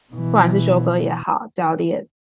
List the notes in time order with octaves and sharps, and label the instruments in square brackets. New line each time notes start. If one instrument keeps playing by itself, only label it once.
[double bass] B2 E3